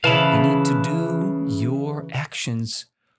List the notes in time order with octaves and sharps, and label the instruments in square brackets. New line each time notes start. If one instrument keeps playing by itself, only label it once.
[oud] C#3 E3 [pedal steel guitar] F5 A5 B5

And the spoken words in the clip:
You need to do your actions